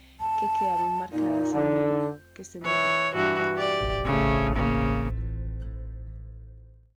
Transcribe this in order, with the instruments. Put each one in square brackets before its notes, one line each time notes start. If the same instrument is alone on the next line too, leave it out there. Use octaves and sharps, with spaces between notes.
[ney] A5
[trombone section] A#2 [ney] D#4
[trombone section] D3
[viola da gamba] E3 C#5
G2 E3 F#4
G4 D5
C#3 A3
C#3 A#3